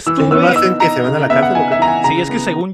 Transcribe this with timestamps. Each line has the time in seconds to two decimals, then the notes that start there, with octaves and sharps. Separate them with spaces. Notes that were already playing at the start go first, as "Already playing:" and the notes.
0.07 E3 E6
0.31 B3 E6
0.55 D#4 E6
0.80 D#4 A#5
1.06 C#3
1.30 B3 E5
1.42 F#5
1.55 D#4 G#5
1.72 E5
1.79 E3 A#5
1.88 G#5
2.04 C#3 A#5
2.29 B3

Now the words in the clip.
Si no lo estuve... hacen, que se van a la cárcel o qué? Sí, es que según